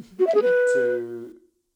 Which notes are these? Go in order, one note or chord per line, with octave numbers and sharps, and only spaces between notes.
F#4
E5
G#4
B4